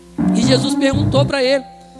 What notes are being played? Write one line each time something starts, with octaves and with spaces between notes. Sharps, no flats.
F#3 G3 A#3 D4
C3 G#3 C4 C#4
C#4 D4
G1 C2 G#2 D3
B1 C3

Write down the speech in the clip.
e Jesus perguntou para ele: